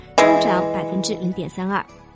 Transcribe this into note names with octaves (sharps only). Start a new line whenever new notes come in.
E3 G#3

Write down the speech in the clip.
周涨百分之零点三二。